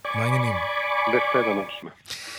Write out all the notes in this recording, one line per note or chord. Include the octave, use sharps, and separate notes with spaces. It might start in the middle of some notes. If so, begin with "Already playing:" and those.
D5 G#5 B5 C#6 D6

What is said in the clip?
מה העניינים? בסדר, מה נשמע?